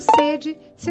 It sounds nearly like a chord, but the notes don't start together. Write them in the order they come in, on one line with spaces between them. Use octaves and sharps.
A5 A#5 D5